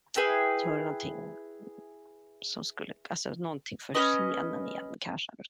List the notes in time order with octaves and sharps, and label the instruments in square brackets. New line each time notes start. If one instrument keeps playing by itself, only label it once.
[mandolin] E4 G#4 B4 G5
C#4 G4 B4 D#5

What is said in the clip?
göra någonting som skulle, alltså någonting för scenen igen kanske.